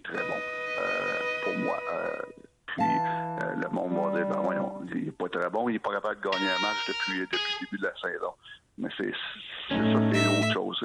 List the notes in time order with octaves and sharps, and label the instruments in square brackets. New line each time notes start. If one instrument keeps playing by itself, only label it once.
[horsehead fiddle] B4 D#5
[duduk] E3 [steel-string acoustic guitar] F5 A5
[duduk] G3
[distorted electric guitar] A#4
G#4
[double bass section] A2 A3 [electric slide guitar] C#4 D#4
[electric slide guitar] D#4 [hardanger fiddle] E5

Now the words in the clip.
très bon euh, pour moi. Euh, puis le monde va dire, ben voyons, il est pas très bon, il est pas capable de gagner un match depuis depuis le début de la saison. Mais c'est ça, c'est autre chose.